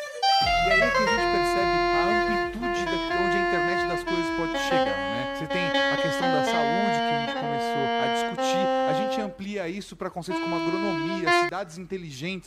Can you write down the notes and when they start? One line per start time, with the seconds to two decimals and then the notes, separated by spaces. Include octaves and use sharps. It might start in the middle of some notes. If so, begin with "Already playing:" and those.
0.22 G5
0.46 F5
0.71 E5
0.82 C#5
0.94 C5
1.07 A#4
1.17 F4
2.62 F4
2.86 E4
3.10 F4
4.07 E4
4.54 C#4
4.70 C4
4.85 C#4
5.50 C#4
5.74 C#4
5.98 C#4
6.22 C4
6.47 A#3
7.27 C#4
7.35 C4
7.42 A#3
8.38 C4
10.30 E4
11.27 F4